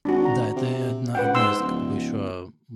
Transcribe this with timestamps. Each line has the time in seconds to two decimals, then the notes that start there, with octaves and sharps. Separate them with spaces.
0.05 G#1 D4 F#4
0.25 A#5
0.56 C3
1.15 C#2 B4 F#5 G5
1.35 G#2 C6 E6
1.59 D1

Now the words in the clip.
Да, это одна, одна из как бы еще